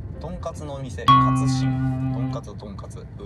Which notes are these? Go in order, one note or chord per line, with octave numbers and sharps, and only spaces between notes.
C3 C#6